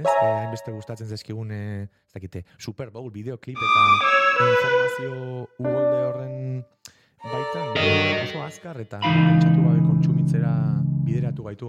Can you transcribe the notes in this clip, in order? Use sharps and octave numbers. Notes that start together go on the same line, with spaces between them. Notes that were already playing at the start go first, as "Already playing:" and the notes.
C#5 E5 G#5 A#5
D6 D#6
C#5 E6
B4
D4
A4 D5 A#5
G2 D3 F#3 A#4 D#5
C#2 E3 D#4 F5 B5